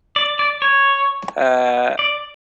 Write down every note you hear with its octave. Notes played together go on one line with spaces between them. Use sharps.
D5
D5
C#5
D5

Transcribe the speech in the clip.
uh,